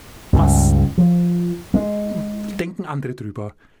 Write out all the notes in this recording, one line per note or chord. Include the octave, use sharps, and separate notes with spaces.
C#2 G2
F3
G#3